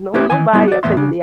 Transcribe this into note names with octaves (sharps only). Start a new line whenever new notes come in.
A3 C4 C#4 E4 G4 B4
D#3 E3 G#5
G3 B3 E4
F#4 D5
E2 A2 E3 B3 E5 C6
C#3 D4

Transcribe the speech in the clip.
Não, não vai aprender.